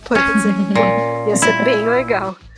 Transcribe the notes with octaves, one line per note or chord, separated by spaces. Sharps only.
C#4
A#2
E4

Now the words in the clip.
por exemplo. ia ser bem legal.